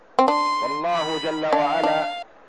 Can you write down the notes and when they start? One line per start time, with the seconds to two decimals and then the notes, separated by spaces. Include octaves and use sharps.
0.19 C4
0.28 D4 C6
0.91 B5
1.53 D4 F5
1.83 D4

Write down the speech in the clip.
والله جل وعلا